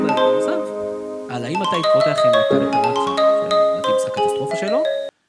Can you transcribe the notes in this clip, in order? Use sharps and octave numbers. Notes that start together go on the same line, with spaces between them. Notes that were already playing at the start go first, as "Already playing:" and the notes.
Already playing: G#3 C4 D#4
A5
C5 C6
A5
C6
C#6
D#5 D#6
E5 E6
D#5 D#6
C#5 C#6
G#3 C#4 G#4
G#5
A5
C6
C#6
D#5 D#6
D#5 D#6
C5 C6
G#4 G#5
E5
D#5
C#5